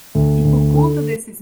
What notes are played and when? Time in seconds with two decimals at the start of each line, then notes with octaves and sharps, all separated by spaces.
0.15 D2
0.45 D2
0.74 D3